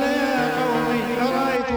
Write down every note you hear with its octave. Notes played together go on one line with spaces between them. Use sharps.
B3
D4
D#3
D#3
D#3
D#3
B3
F4